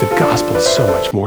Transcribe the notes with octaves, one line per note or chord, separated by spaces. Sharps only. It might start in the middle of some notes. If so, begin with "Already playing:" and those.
Already playing: A4 C5
F4 A4
D4 F4
D4
B4 D5
C5 E5
B4 D5
A4 C5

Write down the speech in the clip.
the gospel is so much more